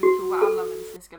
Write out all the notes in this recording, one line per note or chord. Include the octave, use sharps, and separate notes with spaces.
F#4
A4